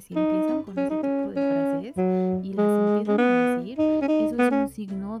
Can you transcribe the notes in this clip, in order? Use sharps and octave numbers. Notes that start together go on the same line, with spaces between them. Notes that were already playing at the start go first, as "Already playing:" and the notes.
D#4
C#4
D#4
C#4
C#4
F#3
G#3
G#3
B3
D#4
C#4
D#4
B3
C#4